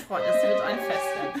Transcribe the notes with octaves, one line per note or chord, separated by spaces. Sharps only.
C5 D#5 E5
G4 C#5 G#5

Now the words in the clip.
freuen, es wird ein Fest werden